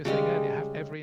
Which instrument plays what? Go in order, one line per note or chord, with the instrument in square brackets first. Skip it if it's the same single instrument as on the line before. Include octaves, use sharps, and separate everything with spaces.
[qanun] C#3 G3 G#3 C#4